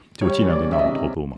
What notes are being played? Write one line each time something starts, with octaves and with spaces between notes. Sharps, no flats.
G3 C#5
E3
D5
C#2
E5
D#5
C3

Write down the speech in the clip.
就尽量跟大陆脱钩嘛。